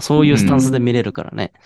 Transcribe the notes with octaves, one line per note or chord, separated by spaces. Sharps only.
C#4
G3
C#3
D#3
C4